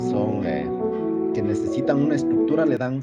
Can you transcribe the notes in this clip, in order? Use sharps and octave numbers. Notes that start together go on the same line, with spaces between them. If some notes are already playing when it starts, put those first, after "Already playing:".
Already playing: B2 F#3 A4
C#4
B3
F#3
F#4
A3
E3
F#4
E4
A3
C#5
B3
E3
E4
A3
E3